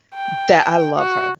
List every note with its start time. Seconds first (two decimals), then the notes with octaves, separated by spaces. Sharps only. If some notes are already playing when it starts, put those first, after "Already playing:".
0.15 G5
0.98 F#4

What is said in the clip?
that I love her.